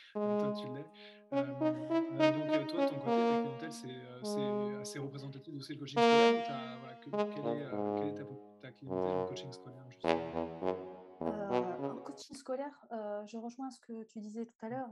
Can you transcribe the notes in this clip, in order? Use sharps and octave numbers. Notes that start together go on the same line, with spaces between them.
G#3
C#4
D#4
E4
D#4
D#4
C#4
A#3
G#3
A#3
G#3
A#2
G#2
F#2
E2
E2
F#2
E2
B2
C#3